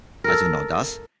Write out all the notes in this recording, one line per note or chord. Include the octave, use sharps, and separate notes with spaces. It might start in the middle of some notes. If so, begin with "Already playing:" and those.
A4 A#4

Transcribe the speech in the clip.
Also genau das,